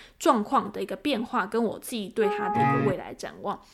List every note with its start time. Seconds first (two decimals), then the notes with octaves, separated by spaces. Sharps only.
2.21 G#4
2.54 A#2 C#3 G#4